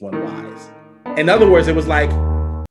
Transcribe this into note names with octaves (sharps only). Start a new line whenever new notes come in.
A2 D#3
B3 D4
D2 B2 D3 A3
D#2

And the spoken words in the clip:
one wise. In other words, it was like,